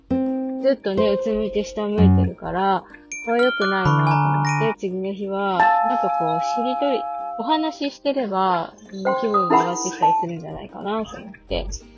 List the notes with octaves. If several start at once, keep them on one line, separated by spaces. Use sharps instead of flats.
C4
C5
F#2
D7
F6 G7
D6 F#6
D3 B5 C#6
G#5 A#5
A#6 D7 D#7
F5 G#5 A5 E6
C5 G5 C6
D#6
D#4 E4 G#4 A#4 F#5 B5
A5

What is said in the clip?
ずっとね、うつむいて下向いてるから、これは良くないなと思って、次の日は、なんかこう、しりとり、お話ししてれば、うん、気分が上がってきたりするんじゃないかなと思って。